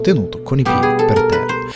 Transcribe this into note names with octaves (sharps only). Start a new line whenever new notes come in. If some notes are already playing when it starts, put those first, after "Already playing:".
Already playing: B2 A3
B2 G3 B3 G4
G#4
A4
A#4
B4
C5